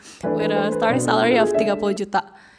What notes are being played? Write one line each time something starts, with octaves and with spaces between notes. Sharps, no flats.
E3 A3 D4 B4
B4
C5
B4
C5
B2 B3 D4 B4
A4
F4
A4
G#4
D3 A3 D4 E5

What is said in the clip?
with a starting salary of 30 juta.